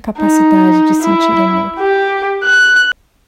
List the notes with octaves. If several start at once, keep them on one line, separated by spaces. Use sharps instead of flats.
D#4
E4
G4
F#6